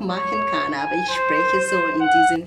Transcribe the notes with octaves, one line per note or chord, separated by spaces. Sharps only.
C#5
G#5
C5
C5
F#5